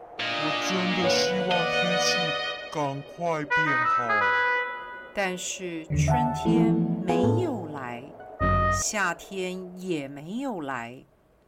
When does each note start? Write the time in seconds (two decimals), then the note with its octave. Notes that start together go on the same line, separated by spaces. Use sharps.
0.20 A#2 D4 D#5
1.00 D#2 B4 C#5 F#5
1.52 B4 D5 D#5 F#5
3.51 B4
3.66 D#4
3.85 E6
4.09 G#4
4.21 B4
5.90 E2 D3 D#3
6.08 E5 F#5 A5
6.45 E3 F3 A3 B3 E4
7.09 B3 F4 G#4 B4 G#5
7.23 A2 A4
8.20 F#5
8.41 G1 F#2 F#3 D#5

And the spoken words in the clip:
我真的希望天气赶快变好。”但是春天没有来。夏天也没有来，